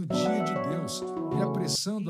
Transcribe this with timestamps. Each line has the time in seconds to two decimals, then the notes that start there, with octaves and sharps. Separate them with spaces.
0.10 F#3 B3 D4 E5
0.26 F#5
0.40 E5
0.56 C#5
0.71 F#4
1.02 F#4
1.17 E4
1.32 C#3 E3 A3 C#4 F#4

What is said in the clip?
o dia de Deus e apressando